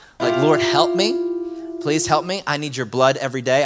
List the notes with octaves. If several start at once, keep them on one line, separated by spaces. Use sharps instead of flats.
E4 F4 G4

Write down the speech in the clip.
Like, Lord, help me. Please help me. I need your blood every day.